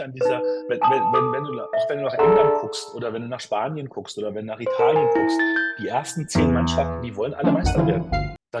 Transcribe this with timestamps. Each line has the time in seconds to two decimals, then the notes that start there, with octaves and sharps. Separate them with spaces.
0.21 D#4 B4
0.82 G#5 A5 D#6
1.14 A4 D6 D#6
1.73 E5
2.19 D4 G#4 A4 F#5 A#5 C6
4.66 C5
4.79 A#4
4.96 G#5
5.15 E4
5.39 A6
5.56 G6
6.35 E2
7.44 F3 A3 C#4 D4
7.63 A1 F2 D#3 F#5 D#7
7.76 G2 D3 E3 F3 E4 F4
8.11 G1 D2 F5 C7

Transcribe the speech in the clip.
an dieser, wenn, wenn, wenn du, auch wenn du nach England guckst oder wenn du nach Spanien guckst oder wenn du nach Italien guckst, die ersten zehn Mannschaften, die wollen alle Meister werden. Da